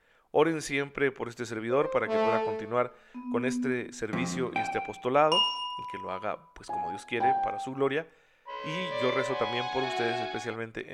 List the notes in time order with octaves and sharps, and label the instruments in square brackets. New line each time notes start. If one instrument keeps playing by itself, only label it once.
[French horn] C5
A3
[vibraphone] B3
[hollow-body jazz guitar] F2
G5
[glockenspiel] B5
[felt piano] G#5
G5
[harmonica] C#5 B5 C6
[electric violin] D5
F#5 G#5
[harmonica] F#4 E5